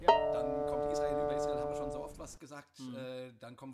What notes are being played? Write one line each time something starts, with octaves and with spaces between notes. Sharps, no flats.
D3 D#5 E5 A#5